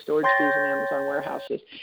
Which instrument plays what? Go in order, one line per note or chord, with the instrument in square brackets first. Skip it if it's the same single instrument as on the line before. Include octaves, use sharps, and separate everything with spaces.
[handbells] C#5 G5 C6 G6 A6 A#6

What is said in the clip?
storage fees in Amazon warehouses.